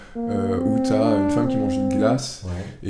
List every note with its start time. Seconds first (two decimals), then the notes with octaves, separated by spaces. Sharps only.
0.16 A#3
0.59 C4
1.02 D4
1.45 C4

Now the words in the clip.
euh, où tu as une femme qui mange une glace Ouais.